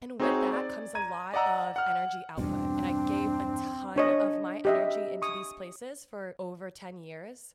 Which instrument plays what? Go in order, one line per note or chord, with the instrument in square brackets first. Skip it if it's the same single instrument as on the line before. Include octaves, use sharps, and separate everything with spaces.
[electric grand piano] C4 D#4 F#4 G#4 C5 C#5
D5
A#5 G#6 D#7
D5 D#5 F#5 A#5 E6
F#5 F6
[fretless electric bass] E2 G2 B2 [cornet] C4 [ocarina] D4
[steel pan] D4 C#5 D#5
G4 D#5 E5
C#6 D#6